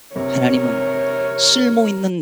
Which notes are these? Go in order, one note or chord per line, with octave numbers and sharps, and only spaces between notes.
C3 A#4 C#5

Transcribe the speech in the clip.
하나님은 쓸모 있는